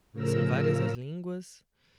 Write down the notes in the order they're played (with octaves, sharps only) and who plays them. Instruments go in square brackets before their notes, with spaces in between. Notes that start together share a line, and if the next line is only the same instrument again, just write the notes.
[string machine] A2 C#3 F3 A#4 A#5 E6